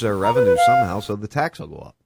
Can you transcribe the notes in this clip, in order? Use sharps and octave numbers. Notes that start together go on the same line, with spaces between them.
A#5
B4
B4
F5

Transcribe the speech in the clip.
their revenue somehow, so the tax will go up.